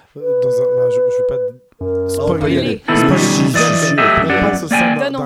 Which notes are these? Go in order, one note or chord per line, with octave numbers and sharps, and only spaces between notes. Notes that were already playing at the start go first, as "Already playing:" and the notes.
B4
F#2 A#4
D#3 B3 E4 A4
B2 D#3 F3 G3 C#4
E3 D5 D#5
F#3 A3 G4 D#5 E5
F#2 D5 F#5
A#3 D5 G5 G#5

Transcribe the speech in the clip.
euh, dans un. ben, je, je veux pas Oh, y spoiler, le visuel, si, mais si, on peut y aller, passe au sein d'un